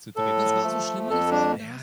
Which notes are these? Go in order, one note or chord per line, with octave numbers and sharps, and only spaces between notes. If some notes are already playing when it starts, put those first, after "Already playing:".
A2 A4
F3 A3
F2 A4
D4